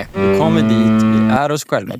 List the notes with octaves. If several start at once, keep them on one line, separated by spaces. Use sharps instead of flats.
G2 G3
A2 A3